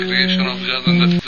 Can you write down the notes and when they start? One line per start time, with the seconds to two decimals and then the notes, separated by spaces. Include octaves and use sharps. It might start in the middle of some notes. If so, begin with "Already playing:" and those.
Already playing: F#3
0.87 F3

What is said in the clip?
creation of God and that it